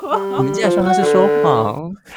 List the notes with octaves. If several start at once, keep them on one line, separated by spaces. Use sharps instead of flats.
G3
F3
F#4
D3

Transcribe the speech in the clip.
你们竟然说他是说谎，